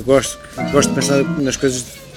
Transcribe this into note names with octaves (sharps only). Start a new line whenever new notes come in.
D5
A#2 F3 D#4 E5 F#5 C7
G#3 A#3 B3
C4 G#4 B5 D6
E3 E4 F4